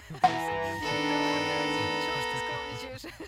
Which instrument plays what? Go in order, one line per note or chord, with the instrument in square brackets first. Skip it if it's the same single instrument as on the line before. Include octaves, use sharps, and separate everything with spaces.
[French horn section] E3 [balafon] F#5 [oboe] A#5
[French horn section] D#3 D4 [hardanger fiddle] B3 A4